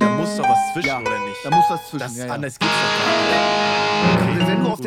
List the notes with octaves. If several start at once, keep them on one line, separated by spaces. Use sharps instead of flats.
G#3
G5
C#7
B4
G#5
G#3 A#4
A#3 E4
F4 A#6
F2 A#2 F#3
E3 F#3 F7